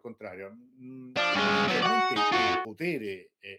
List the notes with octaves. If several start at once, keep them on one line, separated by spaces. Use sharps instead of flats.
F3 D4
G2 G#3 C#4
F#3 B3
F#4 D5 F#5
D#4 G#4
F4 F#4 A4